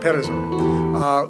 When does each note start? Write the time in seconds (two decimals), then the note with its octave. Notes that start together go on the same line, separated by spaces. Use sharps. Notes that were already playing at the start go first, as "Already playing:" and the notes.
Already playing: A3 C5 D#5
0.12 A4
0.24 E2 B4
0.52 F#4
0.58 E2 G4